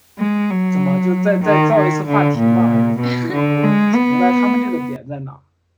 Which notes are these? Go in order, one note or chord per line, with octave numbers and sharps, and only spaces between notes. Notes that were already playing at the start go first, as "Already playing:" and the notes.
G#3
F#3
D#3
D#3
D3
A#2
B2
D3
G#3
B3